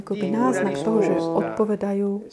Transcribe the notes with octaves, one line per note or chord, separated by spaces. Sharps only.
C#3
E3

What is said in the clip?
akoby náznak toho, že odpovedajú